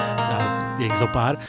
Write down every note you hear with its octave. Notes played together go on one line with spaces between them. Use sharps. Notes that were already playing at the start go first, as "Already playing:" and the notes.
Already playing: A#2 G#3
A#3
C4
D#4